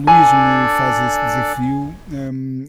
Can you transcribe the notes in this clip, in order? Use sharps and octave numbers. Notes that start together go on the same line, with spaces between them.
D4 A4 D5 G#5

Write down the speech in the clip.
Luís me faz esse desafio, um,